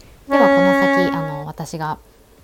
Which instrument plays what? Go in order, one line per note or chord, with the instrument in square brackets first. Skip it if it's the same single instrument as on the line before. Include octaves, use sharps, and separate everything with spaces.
[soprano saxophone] C#4